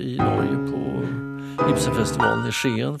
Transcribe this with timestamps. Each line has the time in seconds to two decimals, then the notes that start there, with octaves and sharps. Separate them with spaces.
0.19 G#1 G#2 F3 F#4 G5 D#6
0.37 C#3
1.58 D2 C3 D#3 B4 D#6
2.20 A#5 D6 F6 F#6